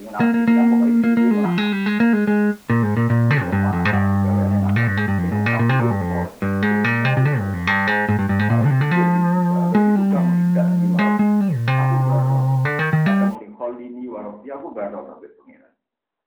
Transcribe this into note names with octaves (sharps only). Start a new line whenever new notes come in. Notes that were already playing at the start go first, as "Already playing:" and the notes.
A#3
A#3
A#3
A#3
A#3
G#3
F3
G#3
G3
G#3
A#3
G#3
G#3
A#2
G#2
A#2
A#2
D3
F2
G2
F2
G#2
G2
A#2
G2
G#2
G2
F2
G#2
A#2
A#2
C3
A#2
G2
F2
G2
G#2
A#2
C3
C3
D3
G2
F2
G2
G#2
G#2
G2
G2
G#2
A#2
G#2
D3
C3
D3
F3
G#3
G3
F3
G#3
G#3
G3
A#2
C3
D3
D#3
D#3
G3